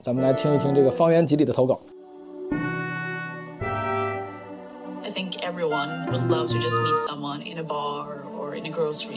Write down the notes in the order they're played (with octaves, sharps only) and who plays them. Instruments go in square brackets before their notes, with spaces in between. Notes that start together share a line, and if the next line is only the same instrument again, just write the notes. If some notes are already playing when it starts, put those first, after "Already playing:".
[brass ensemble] F3 A#4 [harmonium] D4 A4 E5
[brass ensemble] F3 [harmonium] B3
[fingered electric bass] C3 E3 D4 [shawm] F#4
[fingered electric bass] G#2 [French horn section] A#3 G4 [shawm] E5
[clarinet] F5
C4
[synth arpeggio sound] B2 G3 F4
F4
[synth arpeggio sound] A#2 [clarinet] F4
[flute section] A#4 D#6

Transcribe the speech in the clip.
咱们来听一听这个方圆几里的投稿。I think everyone would love to just meet someone in a bar or in a grocery